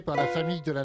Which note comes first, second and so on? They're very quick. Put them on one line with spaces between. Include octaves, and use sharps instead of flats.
B4 F5 F4